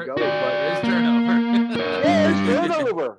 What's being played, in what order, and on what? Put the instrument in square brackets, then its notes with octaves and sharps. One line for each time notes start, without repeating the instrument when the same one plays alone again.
[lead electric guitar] F#4 D5
A#3
A#4 C#5
G3 D4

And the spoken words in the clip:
and go, there, but there is turnover yeah, there's turnover,